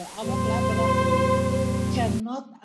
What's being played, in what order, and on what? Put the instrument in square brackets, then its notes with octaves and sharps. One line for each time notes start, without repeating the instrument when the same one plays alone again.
[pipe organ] F2 A#2 G3 [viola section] C5